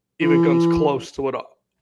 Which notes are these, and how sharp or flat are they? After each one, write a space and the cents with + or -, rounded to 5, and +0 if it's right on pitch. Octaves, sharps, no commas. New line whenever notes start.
E3 +35